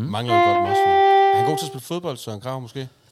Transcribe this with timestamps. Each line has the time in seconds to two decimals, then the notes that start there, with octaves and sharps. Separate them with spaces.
0.29 F4
0.67 G4